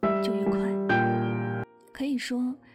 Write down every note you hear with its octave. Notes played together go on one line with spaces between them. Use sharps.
G3 E5 E6
G3
A#2 G5 G6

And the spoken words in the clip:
就越快。可以说，